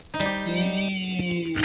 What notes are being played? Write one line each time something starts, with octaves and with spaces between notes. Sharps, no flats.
D#4
G3
G4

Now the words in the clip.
se